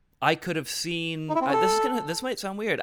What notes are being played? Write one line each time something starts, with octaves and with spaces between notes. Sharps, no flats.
D#4
E4
C4
C#4
A4